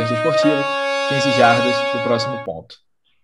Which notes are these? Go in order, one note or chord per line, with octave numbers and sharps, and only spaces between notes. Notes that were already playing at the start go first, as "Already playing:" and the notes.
Already playing: D#4 D#5
C#4 C#5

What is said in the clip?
antidesportiva, 15 jardas do próximo ponto,